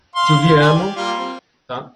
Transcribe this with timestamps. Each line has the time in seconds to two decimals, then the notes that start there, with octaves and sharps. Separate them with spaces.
0.16 F5 C6
0.61 D5 G#5
0.75 G4
0.96 G3 A#3 F4
1.18 C4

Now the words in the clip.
Juliano. Tá?